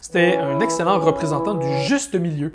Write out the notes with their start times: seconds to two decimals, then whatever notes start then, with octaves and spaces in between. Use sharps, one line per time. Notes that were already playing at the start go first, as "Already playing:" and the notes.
0.10 E3
0.27 C#4
0.44 E4
0.61 E3
0.79 E3
0.96 C#4
1.13 E4
1.31 E3
1.47 E3
1.65 C#4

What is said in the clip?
C'était un excellent représentant du juste milieu.